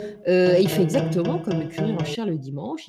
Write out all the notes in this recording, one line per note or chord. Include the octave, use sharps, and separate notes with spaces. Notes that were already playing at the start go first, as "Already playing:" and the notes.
Already playing: G#3
E3
D3
D#3
D#3
E3
E3
E3
D#3
D3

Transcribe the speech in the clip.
Euh, il fait exactement comme le curé en chair le dimanche.